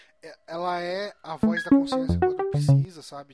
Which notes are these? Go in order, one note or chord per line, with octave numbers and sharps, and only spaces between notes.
A3
G#6
C#4
C4
F2
F#4
G4
D3
C#3